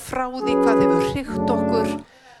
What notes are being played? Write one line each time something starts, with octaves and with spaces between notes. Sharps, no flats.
F#3 C#4 G#4 B4
F#2 C#3 F#3 A3 D4